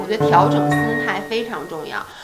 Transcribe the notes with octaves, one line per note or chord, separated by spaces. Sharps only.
D3
A#6